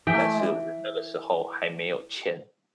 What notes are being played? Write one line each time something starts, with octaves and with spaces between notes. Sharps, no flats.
E3 G5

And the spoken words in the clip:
但是我那个时候还没有签，